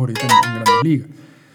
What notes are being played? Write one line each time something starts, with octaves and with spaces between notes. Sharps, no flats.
G#4 C#5
B3 E4 A#5 B5
F4
A#4 D5 B5